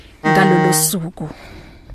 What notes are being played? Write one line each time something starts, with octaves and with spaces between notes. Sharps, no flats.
D#3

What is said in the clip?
ngalolo suku.